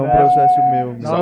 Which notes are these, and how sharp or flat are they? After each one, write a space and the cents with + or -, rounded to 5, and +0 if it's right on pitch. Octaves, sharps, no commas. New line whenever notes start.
F#5 -25